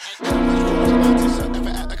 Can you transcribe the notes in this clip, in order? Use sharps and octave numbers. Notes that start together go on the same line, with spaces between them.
F3 A#3 B3 C#4 E4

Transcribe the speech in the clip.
How much wood would your auntie suck if I act like